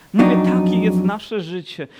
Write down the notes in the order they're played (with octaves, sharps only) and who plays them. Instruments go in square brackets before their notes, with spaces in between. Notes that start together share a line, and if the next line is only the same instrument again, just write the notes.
[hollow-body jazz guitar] F2 F#3 D4 D#4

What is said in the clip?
Mówię, takie jest nasze życie.